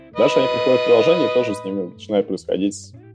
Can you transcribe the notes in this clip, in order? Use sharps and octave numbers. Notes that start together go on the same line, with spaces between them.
B4 D#5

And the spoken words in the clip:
Дальше они приходят в приложение, и тоже с ними начинает происходить